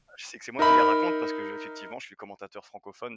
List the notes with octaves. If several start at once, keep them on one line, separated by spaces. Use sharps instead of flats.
D#4 A#4 E5 B5